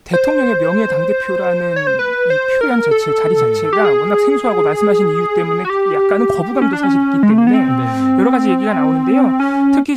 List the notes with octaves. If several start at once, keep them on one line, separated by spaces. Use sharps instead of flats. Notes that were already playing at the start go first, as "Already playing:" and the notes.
C5
C#5
C5
B4
C5
A#4
A4
G4
G#4
F#4
G4
C#4
D4
C#4
G#3
A3
A#3
B3
C4
C#4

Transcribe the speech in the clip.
대통령의 명예 당대표라는 이 표현 자체, 자리 네. 자체가 네. 워낙 생소하고 말씀하신 이유 때문에 약간은 거부감도 사실 있기 때문에 네. 여러 가지 얘기가 나오는데요. 특히